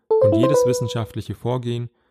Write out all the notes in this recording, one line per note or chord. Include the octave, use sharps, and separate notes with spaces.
A4
C5
E4
C5
B4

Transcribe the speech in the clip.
und jedes wissenschaftliche Vorgehen,